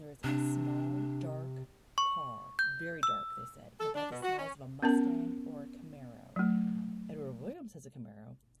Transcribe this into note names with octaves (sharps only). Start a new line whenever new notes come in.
C3 D4
C#6
G6
E6
A4
D4
B2
F#4
C#4
B3 C#4 A#4 A5
F#3 A3